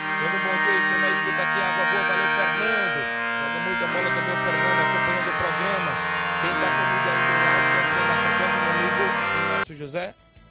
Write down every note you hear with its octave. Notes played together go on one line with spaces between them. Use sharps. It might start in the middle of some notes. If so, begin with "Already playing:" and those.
Already playing: D#3 G3 D#4 C6
A#5
D#3 A#3 D#4
G5
A#2 A#3 F4 G5
D#5
C5
C3 G3 D#4
A#4
C5
F2 D#3 C4 D#5
D#5
F5
C3 D#3 A#3 D#4 D#5
C5
G2 D#3 A#3 A#4
C5
D#5
G2 G3 C4 F4 C5